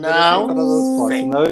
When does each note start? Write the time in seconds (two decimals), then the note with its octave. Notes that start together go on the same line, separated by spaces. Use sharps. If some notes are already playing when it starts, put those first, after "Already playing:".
0.37 C4